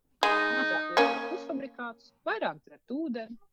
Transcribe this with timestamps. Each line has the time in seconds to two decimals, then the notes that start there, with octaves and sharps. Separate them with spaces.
0.23 G#3 D#4
0.97 A#3 C#4